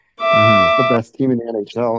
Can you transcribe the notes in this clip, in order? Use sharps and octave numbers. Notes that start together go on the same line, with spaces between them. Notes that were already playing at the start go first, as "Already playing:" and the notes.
E5 D6